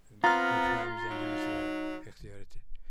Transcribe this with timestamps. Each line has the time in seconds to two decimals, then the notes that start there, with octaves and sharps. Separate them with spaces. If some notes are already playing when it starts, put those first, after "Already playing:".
0.24 B3 C4 F4 A#5 F6
1.10 F#3 D#4